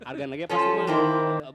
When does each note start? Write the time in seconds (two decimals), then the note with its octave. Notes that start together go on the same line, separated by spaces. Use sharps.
0.49 F3 C#4 A4
0.87 D#3 A#3 C4 E4